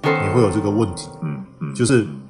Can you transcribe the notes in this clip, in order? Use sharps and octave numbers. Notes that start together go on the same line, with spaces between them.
D#3 B3 C#4 A4 C5 A5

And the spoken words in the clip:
你会有这个问题，嗯嗯，就是